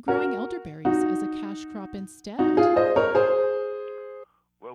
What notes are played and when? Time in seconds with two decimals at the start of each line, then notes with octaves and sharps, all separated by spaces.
0.08 F#4 A#4
0.85 D#4 F#4
2.39 D#4 F#4
2.57 F4 G#4
2.76 C5 D#5
2.96 A#4 C#5
3.15 G#4 C5